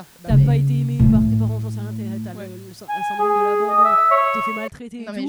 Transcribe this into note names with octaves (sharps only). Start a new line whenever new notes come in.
C#3
A2 A3
G#5
G#4
D#5
E5
C#5